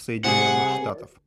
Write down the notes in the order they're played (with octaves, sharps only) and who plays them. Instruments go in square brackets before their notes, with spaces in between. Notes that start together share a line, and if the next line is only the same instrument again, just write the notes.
[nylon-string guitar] C3 G3 [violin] G#4 [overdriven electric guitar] F#5